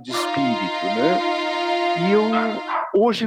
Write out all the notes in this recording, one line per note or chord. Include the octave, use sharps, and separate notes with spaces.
D#4 F4 F5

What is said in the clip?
de espírito, né? E eu hoje